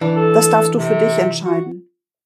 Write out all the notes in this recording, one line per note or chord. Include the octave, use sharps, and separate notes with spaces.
E3 D4
A4
C3
F#4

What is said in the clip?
das darfst du für dich entscheiden.